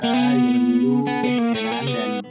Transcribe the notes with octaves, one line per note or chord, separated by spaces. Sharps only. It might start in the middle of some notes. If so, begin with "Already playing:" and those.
A#3
B3
B3
B3
A#3
A3
A#3
B3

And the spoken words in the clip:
kita zaman dulu ya kan dan